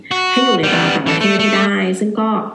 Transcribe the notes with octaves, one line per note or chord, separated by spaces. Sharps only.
F#4
G3 B3
E3 A4
A3
A3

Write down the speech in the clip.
ให้อยู่ในตลาดต่างประเทศให้ได้ ซึ่งก็